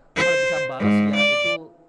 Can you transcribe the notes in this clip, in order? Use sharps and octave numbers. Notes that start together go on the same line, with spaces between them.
C5
G#2
D5